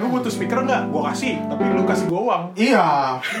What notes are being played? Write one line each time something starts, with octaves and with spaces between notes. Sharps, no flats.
A2 G3 B3
G2 D3 A3
G3
F#3